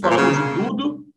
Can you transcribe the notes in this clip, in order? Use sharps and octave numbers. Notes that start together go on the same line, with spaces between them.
E2
A#2
C#3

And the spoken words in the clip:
Falamos de tudo.